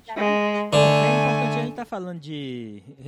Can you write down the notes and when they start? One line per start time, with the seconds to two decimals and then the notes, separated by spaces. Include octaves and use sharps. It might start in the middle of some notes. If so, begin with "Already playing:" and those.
0.17 G#3
0.73 D3 A3 G#5